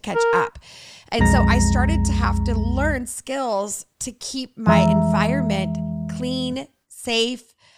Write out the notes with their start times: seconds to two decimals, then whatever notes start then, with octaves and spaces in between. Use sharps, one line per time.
0.15 A#4
1.19 B1 F2 G#3 A#5 A#6
4.67 F2 E3 G#3 E5 A#5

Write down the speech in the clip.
catch up. And so I started to have to learn skills to keep my environment clean, safe,